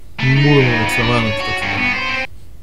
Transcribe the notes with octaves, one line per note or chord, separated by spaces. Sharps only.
A3
D#4
F2
B3
D4
C#5
F#4
G2
B3
C5
C4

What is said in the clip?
Muy, muy, extremadamente tóxica.